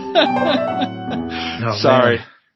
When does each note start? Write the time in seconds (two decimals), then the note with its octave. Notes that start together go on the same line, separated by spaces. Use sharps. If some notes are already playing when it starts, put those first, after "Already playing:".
Already playing: G3 C4 A5
0.26 B2 F#3 B3 G5
0.36 C5
0.47 D5
0.57 E5
0.67 A2 F#3 C4 F#5
1.07 E2 C3 E3 B3